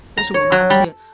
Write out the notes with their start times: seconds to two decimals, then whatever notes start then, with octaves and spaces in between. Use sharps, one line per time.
0.17 A#5
0.34 C#5
0.52 F#3
0.70 G3